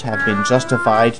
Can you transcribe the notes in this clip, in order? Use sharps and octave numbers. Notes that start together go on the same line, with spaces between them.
C#4
D4
E4
F4
G4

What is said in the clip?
have been justified